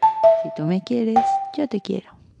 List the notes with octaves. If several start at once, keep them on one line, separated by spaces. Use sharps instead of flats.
A5
E5
G5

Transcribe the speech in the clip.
Si tú me quieres, yo te quiero,